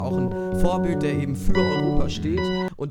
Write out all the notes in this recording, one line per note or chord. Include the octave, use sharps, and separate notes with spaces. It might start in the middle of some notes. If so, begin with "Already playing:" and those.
Already playing: F#2
F#3
F#3
F#2
F#3
D3
F#2
F#2
F#3 B5
D3
E2
E2
F#3 B5